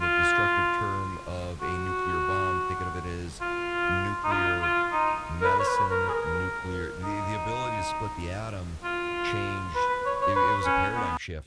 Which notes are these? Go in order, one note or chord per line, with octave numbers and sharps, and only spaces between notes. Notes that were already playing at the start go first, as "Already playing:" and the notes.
Already playing: F4
F#4
F4
D#4
F4
F4
D#4
A#4
B4
C#5
B4
A#4
G#4
A#4
D#4
F4
B4
C#5
C#5
B4
C#4
B3